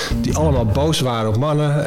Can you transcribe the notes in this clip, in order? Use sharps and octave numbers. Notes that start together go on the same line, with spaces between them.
A#2
F2
E2
F2
E2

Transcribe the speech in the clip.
die allemaal boos waren op mannen.